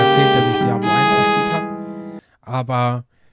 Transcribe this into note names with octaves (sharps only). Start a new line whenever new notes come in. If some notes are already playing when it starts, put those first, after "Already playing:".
Already playing: C#3 A#3 G4
G#3
G#2
G3
E3 G#4
G#3